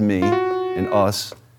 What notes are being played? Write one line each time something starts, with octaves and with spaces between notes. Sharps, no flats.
F4
F#4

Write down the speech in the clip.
me and us